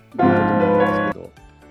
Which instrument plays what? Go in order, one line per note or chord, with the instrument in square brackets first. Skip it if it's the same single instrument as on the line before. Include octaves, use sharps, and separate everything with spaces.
[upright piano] G#2 F3 F4
B4
C#5